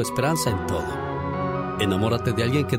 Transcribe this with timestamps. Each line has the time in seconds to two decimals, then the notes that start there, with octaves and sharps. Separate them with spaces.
0.04 B3 C#5
0.25 B4
0.47 F2 F#4
0.68 F#4
0.90 C#3 G#4
1.12 B4
1.33 F#3 C#5
1.55 D#5
1.77 F#2
2.20 F#2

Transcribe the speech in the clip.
esperanza en todo. Enamórate de alguien que